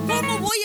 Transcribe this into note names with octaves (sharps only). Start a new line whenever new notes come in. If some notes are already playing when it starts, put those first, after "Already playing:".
Already playing: G#2 E3 A3
D#5
C#5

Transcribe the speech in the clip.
¿cómo voy